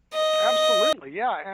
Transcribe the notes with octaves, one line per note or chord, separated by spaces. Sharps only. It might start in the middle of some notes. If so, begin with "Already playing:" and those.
D#5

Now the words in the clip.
Absolutely, yeah.